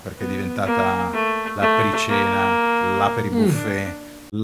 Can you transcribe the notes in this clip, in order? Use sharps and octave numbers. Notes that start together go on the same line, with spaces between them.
B3
A#3
A3
A3
A#3
D4